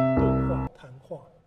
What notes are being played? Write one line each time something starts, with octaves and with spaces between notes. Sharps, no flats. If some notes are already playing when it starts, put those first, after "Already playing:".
Already playing: C3 E5
C2